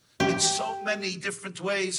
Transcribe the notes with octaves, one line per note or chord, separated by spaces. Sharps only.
G4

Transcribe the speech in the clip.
in so many different ways.